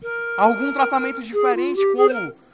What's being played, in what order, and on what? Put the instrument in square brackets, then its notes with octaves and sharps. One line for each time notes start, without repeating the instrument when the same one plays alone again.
[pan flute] A#4
G#4
F4
G4
G#4
C5
A#4